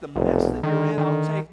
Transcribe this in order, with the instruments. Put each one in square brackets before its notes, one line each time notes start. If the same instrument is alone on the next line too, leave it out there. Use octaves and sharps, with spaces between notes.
[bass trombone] F1 [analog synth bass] B1
[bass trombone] D3 [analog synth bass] D#3
[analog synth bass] D#3